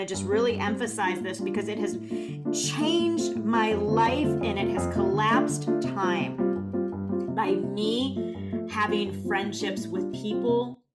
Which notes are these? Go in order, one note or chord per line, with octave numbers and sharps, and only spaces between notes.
G2
G3 C4
G2
G3 C4
A2
G3 D4 F4
A2
G3 D4 F4
A2
A3 D4 F4
A2
A3 D4 F4
D3
A3 D4 F4
D3
A3 D4 F4
A2
A3 C4 F4
A2
A3 C4 F4
F2
D3 A3 C4 F4
F2
D3 A3 C4 F4
F2
C3 A3 F4
F2
C3 A3 F4
D3
A3 D4 F4
D3
A3 D4 F4
C3
G3 C4 F4
C3
G3 C4 F4
G2
G3 C4 F4
G2
G3 C4 F4
C3
F3 D4
C3
F3 D4
G2
F3 A3
G2
F3 A3
G2
F3 C4 F4
G2
F3 C4 F4
A2
G3 D4 F4
A2
G3 D4 F4
C3
G3 C4 F4
C3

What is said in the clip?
to just really emphasize this because it has changed my life and it has collapsed time by me having friendships with people